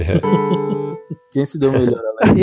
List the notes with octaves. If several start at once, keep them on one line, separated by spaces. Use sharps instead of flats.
D3 G3 G#4 A4 B4 B5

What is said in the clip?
É. Quem se deu melhor, Alex?